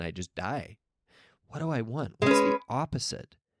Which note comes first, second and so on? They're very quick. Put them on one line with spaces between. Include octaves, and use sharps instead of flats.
G#3 C#4 B4